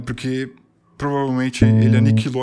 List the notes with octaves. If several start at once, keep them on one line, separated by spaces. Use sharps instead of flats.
A2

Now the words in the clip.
porque provavelmente ele aniquilou